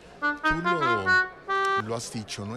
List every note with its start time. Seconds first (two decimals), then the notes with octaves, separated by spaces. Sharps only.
0.23 D4
0.44 D#4
0.65 F4
0.81 E4
0.87 F4
1.07 F#4
1.49 G4